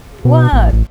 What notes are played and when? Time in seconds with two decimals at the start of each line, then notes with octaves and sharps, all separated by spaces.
0.25 B2
0.53 A1
0.73 A1